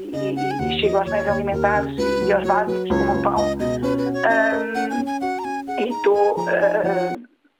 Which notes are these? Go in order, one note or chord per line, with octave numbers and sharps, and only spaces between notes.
C#3 D#5
C#3 F#5
G#5
D#2 F#5
F3 D#5
D#2 C#5
D#2
D#2 A#4
C#3
C#2 B4
F#3
F#3 C#5
F#3 B4
C#2 C#5
C#2
C#2 D#5
B2 D#5
C#4 B4
B4
F#4
C#5
C#4 D#5
A#4
C#4 F#5
G#5
C#4
G#5
F#4 F#5
A#5
C#4 G#5
G#4 F#5
D#4 A#5
G#4 G#5
F3 A#5
D#4 G#5
F3 F#5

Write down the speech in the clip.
e, e chega aos bens alimentares e, aos básicos, como o pão. Um, e estou uh,